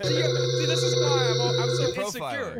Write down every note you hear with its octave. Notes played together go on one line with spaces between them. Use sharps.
C3 F4 F#4 A#4 B4